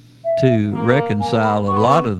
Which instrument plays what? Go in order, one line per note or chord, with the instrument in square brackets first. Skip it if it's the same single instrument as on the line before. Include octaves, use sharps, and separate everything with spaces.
[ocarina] E5
[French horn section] A#3
[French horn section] A#3 [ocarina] G#5
[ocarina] B5
[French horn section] B3 [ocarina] C#6
[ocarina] B5
C#6